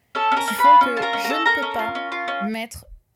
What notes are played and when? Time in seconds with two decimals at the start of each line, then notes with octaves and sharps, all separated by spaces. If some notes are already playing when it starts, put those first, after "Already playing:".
0.15 C#4 A4 A5
0.32 C#4
0.37 A#4 A#5
0.48 C#4
0.59 B4 B5
0.64 F4
0.81 C#4
0.97 F4 A5
1.02 A#4 A#5
1.13 C#4
1.24 A#4 A#5
1.30 A4
1.46 A4 A#4 A#5
1.62 C#4
1.79 F4
1.95 C#4
2.12 F4
2.28 C#4